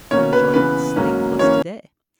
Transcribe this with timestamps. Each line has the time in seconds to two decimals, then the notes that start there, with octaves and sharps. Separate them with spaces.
0.11 B2 A#3 C#4 C#5
0.33 B4
0.54 C#3 E3 B3 B4
0.96 G#2 F#3 A#3 C#4
1.39 E3 A#3 C#4 C#5